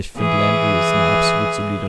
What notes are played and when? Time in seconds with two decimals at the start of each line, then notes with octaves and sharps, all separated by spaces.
0.18 E3 G#4